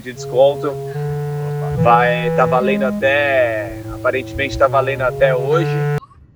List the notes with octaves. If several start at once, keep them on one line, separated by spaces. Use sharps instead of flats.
C#3
D3
E3
G#3
A2
A2
B2
C#3
D3
C#3
D3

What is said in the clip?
de desconto. Vai tá valendo até aparentemente está valendo até hoje.